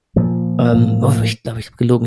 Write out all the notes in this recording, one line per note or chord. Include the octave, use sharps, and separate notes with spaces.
A#2 F3 A#3
A2 F3 A#3